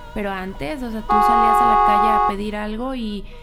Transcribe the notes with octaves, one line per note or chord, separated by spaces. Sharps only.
F#4 G#4